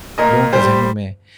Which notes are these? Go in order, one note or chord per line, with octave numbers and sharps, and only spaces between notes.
A#2 A#4 D#5
G3 G4 C5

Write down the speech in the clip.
لوگوں کے ذہنوں میں؟